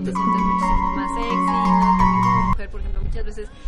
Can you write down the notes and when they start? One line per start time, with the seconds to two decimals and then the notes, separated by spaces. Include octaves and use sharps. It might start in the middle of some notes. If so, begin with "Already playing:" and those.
Already playing: F#3 C#4
0.15 B5 C#6
0.27 A3
0.38 B5 C#6
0.61 C#4 A#5 C6
0.96 C#4
1.22 C6
1.30 F#3 B5 C#6
1.47 G#5 A#5
1.65 F#3 A#5 C6
1.82 A#5 C6
1.99 A#2 B5 C#6
2.23 A#5 C6
2.35 A#2